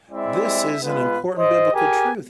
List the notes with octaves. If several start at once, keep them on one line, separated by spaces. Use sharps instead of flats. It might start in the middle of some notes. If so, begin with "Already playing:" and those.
G#3 C4 E4 D5 E5
G#3 B3 F4 B4
C5 D#5
G4 G#4 A#4 G#5